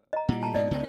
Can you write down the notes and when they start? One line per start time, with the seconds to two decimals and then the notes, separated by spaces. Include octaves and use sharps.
0.13 D#5 A#5
0.29 A#2 G3 E4 F#5
0.43 A5 A#5
0.54 G#2 B2 D5 D#5
0.71 C#2 C#3 B3